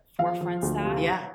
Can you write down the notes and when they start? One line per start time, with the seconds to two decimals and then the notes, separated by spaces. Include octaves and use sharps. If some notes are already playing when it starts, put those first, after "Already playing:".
0.19 F3 F5
0.41 F3
0.62 D2
0.85 C3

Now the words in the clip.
forefronts that. Yeah.